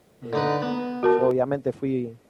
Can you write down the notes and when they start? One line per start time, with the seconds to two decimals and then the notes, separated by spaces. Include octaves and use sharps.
0.33 D3 D#4 B4
0.62 B3
1.03 F#4 A#4 A5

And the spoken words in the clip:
Eh, yo obviamente fui